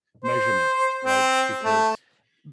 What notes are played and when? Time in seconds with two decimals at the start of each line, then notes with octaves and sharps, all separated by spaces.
0.24 C5
1.05 C4
1.64 A3